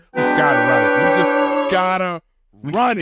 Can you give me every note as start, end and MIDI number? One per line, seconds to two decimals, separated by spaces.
0.16 0.43 54
0.16 0.43 56
0.16 0.43 59
0.16 1.80 62
0.16 1.56 71
0.16 1.56 79
0.51 1.96 64
0.51 1.96 67
0.51 1.96 73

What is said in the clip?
we just gotta run it. We just gotta run it.